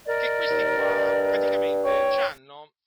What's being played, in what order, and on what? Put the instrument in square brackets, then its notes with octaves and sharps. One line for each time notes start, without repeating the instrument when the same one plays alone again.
[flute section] A#4 D5 D#5
[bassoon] D#2
G2
[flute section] C#5 G5 C#6